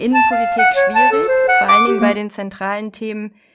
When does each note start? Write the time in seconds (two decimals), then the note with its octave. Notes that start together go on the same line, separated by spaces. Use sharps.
0.14 A5
0.31 F5
0.58 F#5
0.75 C#5
0.95 A5
1.11 A4
1.28 C5
1.48 F#5
1.68 D6
1.88 G4
2.00 A#3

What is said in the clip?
Innenpolitik schwierig, vor allen Dingen bei den zentralen Themen